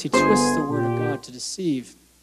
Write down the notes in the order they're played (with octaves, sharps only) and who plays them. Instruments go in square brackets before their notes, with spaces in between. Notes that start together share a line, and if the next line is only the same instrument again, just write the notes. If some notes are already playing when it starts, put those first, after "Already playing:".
[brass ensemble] G1 B3 G#4 [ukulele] C5
[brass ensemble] A#2 G4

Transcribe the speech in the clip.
He twists the word of God to deceive.